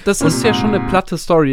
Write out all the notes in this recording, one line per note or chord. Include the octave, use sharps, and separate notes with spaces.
A#2
C3
G#2